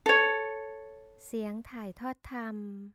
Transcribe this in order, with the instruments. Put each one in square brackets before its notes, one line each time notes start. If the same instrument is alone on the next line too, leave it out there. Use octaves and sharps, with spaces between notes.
[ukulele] A4 C#5